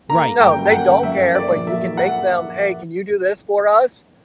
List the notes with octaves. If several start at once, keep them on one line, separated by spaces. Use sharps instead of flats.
A#3 A#5
A#3
G1 G5
F#2
G5
A#3 F#5
F#2
F#2 E5
A#3
A#3 D5
A#1
A#3 E5
F#3
A#3 F#5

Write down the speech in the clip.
Right. No, they don't care, but you can make them. Hey, can you do this for us?